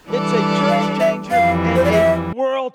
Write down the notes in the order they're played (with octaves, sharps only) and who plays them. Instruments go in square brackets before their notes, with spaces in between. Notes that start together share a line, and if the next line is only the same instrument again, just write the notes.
[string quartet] E3 G3 D4 A4 D5
[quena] F5
E5
[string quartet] F2 E3 G3 [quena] F5
[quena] C5
D5
E5